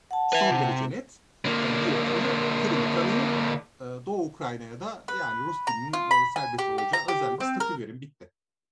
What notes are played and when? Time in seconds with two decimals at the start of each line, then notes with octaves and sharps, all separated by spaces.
0.11 F#5 A5
0.33 B4 E5
0.51 C3
1.45 D3 A#3
5.08 B4
5.67 A#5
5.93 F4
6.11 B5
6.36 G#5
6.59 G4
6.78 G4
6.93 A#5
7.08 G4
7.40 C4
7.60 A#4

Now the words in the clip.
Son derece net. E, diyor ki Kırım'ı tanıyın, e, Doğu Ukrayna'ya da yani Rus dilinin e, serbest olacağı özel bir statü verin, bitti.